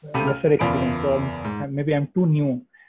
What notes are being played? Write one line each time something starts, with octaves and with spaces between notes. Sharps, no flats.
C#2 C3 A3 G4 B5 D#7
F6
F#1 E2 F4 B5 D7
G#2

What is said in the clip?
lesser experienced, or I'm, maybe I'm too new